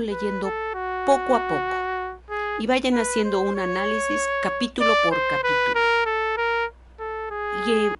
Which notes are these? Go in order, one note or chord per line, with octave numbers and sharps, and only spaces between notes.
B4
A4
F#4
G#4
B4
C5
C#5
D5
C5
B4
A#4
A4
A#4
A4
G#4